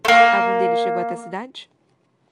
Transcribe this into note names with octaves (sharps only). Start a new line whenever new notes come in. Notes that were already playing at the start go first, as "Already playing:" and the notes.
A3 A#3